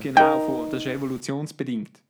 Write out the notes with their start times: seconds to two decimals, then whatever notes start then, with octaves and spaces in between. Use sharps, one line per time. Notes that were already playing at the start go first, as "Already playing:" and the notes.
0.17 D#4 A#4 G5